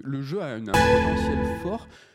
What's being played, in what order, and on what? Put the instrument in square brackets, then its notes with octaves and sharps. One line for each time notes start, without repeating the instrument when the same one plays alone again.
[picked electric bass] D1 F2 A2 [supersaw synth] B4 G#5 A5